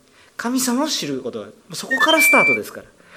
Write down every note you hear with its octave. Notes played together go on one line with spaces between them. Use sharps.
A#6
A6
G7
D7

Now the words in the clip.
神様を知ることそこからスタートですから。